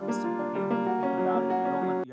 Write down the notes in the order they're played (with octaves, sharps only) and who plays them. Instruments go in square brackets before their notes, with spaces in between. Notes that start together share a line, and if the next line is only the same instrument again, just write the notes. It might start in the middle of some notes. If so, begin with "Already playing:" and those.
Already playing: [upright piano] G3 D4 F4
A#3
F4
D4
G3
A#3
F#4
C#4
F#3
A#3
F#4
C#4
F#3